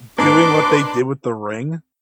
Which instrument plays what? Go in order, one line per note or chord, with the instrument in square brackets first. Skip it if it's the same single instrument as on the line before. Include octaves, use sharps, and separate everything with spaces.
[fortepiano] G#2 [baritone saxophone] D4 [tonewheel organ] B4 C6 [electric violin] D6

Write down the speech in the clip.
doing what they did with the ring